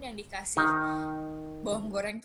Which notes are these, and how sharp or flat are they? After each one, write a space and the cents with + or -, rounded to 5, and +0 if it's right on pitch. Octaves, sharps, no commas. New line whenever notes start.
D#3 +0 D#4 +0